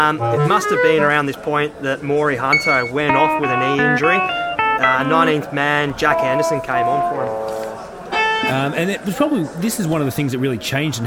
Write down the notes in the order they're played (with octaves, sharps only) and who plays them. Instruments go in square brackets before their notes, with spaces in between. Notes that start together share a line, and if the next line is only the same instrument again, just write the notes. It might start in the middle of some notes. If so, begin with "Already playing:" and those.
[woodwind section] A#2
D3
F#4
G#4
B4
G3
[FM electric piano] C#7
[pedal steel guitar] D#4
F#4
B3
F#4
F5
A4
E5
C4
[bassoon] E4
F4
A2
[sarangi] A4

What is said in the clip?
um, it must have been around this point that Maury Hunter went off with a knee injury. Uh, 19th man, Jack Anderson, came on for him. Um, and it was probably this is one of the things that really changed and